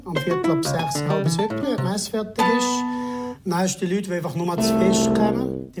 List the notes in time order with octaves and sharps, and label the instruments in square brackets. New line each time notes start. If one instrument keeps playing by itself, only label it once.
[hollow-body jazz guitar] C5
F#4
E4
C#2
G#5
D3
G3
E3
A5
A2
D4
C3
[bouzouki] B3 A5
[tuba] C2 [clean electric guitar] A3